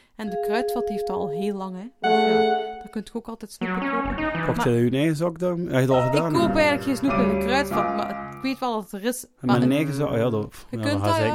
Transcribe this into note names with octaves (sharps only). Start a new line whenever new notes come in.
G#4 F5
A3 G#4 F#5
F#3
C#4
F#1
D#4
E3
D#5 A#5 E6
G2 A#2 C#3
D2 C#3 G3 C#4 D6 D#7
C#2 F4 G#5 D6 D#6
C#3